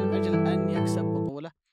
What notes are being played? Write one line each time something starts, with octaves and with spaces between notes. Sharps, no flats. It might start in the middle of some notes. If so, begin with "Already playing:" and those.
Already playing: G2 G3 A4 G5
E4
E3 E4
A2 A4